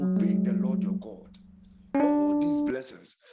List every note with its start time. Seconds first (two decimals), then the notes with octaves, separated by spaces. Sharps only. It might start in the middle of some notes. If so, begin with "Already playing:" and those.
Already playing: F#3
0.16 G#3
1.95 C#4
2.00 D4